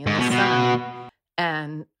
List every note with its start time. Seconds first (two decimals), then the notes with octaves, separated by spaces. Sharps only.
0.07 G#2
0.18 B2
0.30 B2